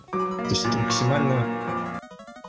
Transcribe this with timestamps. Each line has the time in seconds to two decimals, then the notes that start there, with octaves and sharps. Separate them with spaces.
0.13 F#3 D6
0.39 A#3
0.64 A#2
0.90 A#3 C#6
1.15 A#3
1.41 A#3
1.67 F2 D6